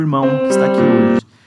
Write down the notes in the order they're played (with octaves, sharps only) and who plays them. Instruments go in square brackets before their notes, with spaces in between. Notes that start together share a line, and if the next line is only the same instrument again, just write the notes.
[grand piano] C4
G3
A#2